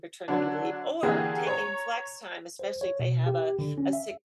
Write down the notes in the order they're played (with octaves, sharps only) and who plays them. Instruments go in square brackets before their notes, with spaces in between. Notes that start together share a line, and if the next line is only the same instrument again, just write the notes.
[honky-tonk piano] D3 F#3 D4
D3 E3 A#3 G4 G#4
C#5 A#5
[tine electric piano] C5
C#5
B2
G4
D3
C#4
E5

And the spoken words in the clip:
paternity leave or taking flex time, especially if they have a, a sick